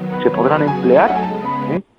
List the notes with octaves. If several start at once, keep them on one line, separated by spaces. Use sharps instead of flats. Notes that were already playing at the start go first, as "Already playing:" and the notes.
Already playing: D#3 F#3 B3
B4
C#3 F#3 B3 F#4 C#5
B4
B4
G#5
F#3 A3 D#4 A4
E5
F#5
G#5
C#3 G#3 B3 A5
B5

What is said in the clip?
se podrán emplear ¿eh?